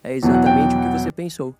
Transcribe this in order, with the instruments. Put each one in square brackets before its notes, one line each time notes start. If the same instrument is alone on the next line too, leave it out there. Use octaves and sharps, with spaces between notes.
[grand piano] E2 B2 F#3
F#5
G5